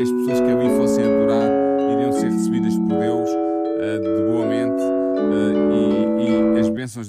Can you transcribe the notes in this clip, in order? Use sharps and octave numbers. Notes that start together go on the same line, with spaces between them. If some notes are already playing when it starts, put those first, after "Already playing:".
Already playing: B3 F#4
B3 F#4 B4 E5
A3 C#4 G#4 C#5
A3 C#4 G#4 C#5
C#4 G#4 C#5 F#5
C#4 G#4 C#5 F#5
F#3 A3 E4
F#3 A3 E4
E4 G#4 D5 F#5
E4 G#4 D5 F#5
E4 A4 D5
E4 A4 D5
C#4 F#4 B4 E5
C#4 F#4 B4 E5
G#3 D4 F#4 A4 D5
G#3 D4 F#4 A4 D5
A3 E4 B4 D5
A3 E4 B4 D5